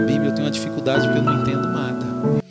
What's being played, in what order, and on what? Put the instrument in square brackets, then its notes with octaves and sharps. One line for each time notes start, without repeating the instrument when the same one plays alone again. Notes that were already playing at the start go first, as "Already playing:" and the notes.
Already playing: [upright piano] A2 E3 A3 G6
B2 A3 E4 F#6
E6
D3 A3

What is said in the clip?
Bíblia, eu tenho uma dificuldade porque eu não entendo nada.